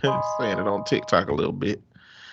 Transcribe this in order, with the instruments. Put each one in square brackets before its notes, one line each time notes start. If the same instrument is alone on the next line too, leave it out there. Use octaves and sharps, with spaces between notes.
[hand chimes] D#5 G#5 B5 C6 D#6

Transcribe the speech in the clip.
saying it on TikTok a little bit.